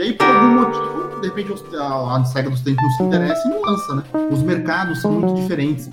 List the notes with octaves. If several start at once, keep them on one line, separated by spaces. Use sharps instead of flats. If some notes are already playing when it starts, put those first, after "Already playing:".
D3 A#3 B3 G4 A#4
A5
F#3
F3
E5
D6
D#4
G6
G#3
F#3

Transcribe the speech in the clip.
aí, por algum motivo, de repente a, a SEGA dos tempos não se interessa e não lança, né? Os mercados são muito diferentes,